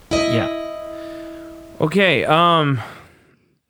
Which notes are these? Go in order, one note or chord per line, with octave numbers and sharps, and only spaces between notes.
E4 D#5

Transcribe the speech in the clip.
Yeah. Okay, um